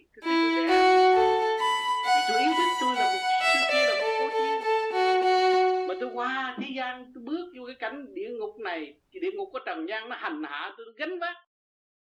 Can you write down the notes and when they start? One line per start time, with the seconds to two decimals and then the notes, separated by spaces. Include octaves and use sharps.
0.24 E4
0.68 F#4
1.14 A4
1.60 B5
2.05 F#5
2.51 B5
2.95 F#5
3.42 E5
3.72 D5
4.02 A4
4.32 A4
4.63 A4
4.93 F#4
5.24 F#4